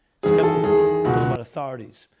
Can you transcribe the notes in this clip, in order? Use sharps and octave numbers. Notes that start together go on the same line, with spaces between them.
E2 D#3 G#4
A4
E2 D#3 G#4
C#2 B2 F#4